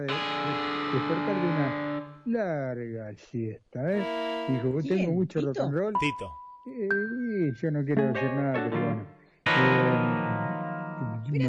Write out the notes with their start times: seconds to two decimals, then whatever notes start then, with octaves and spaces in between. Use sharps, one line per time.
0.10 D3 G#4
3.93 A#3 E4
5.95 B5
6.91 G6
7.97 A3 G#4
8.15 G4 C5 C#5 D#5 F#5 G#5
8.54 D4 F#4 G#4 A4 C#5
8.72 D3 D#3 F#3 G3 F4
9.46 D#3 F3 F#3 A#3 B4 D#5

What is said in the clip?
de, de despertar de una larga siesta, ¿eh? Dijo, "Vos ¿Quién? tengo mucho rock and roll. Tito. Eh, y yo no quiero decir nada, pero bueno. Eh, me